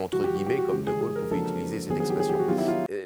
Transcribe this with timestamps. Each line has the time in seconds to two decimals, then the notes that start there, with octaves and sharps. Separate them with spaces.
0.13 C#3 F3 G#3 F#4
0.24 G4
0.35 F#4
0.46 G4
0.58 F#4
0.71 C#3 E3 G#3 C#4 E4 G4
0.87 G#4
1.01 G#4
1.16 A#4
1.31 F3 A#3 D4 F#4 A4 A#4
1.90 D#3 F#3 B3 G#4
2.00 G#4
2.10 G4
2.20 G#4
2.29 G4
2.39 F#4
2.48 F#3 B3 D#4 F4 G4
2.58 E4
2.68 F4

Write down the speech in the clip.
entre guillemets, comme De Gaulle pouvait utiliser cette expression. Euh,